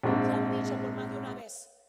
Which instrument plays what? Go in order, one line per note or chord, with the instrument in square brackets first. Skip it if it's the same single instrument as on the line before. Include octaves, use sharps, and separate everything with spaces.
[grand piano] A#1 G#2 C4